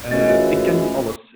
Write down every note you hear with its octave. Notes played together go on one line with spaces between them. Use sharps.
F#2 E3 G#3 A3 C#4 F4 D#5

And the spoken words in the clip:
Uh, ik ken niet alles.